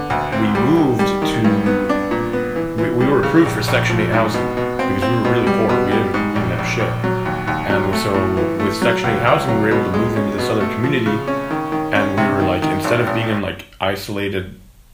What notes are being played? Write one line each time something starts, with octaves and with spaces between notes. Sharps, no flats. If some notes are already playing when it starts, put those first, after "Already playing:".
Already playing: D3 B3
D2
C4
G3
D#3
G3
D#3
G2
B3
D4
A#2
B3
E3
E3
G3
C#3
A#1
A#1
F3
G#2
B2
B2
C4
C4
B2
G3
B2
G3
G#2
A#1
A#1
A#1
F#3
D#2
D#2
F#3
A3
A2
E3
A3
F#3
C#2
C#2
F#3
B2
G#3
C#4
B2
A3
F3
C#3
C#4
D#3
D#3
C#4
C3
D#3
D#3
G#1
G#1